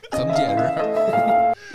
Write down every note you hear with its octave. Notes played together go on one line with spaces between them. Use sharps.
C#3 D#5
E5
F5
E2
E5
A3 D#5
E5
A#2 F5
F5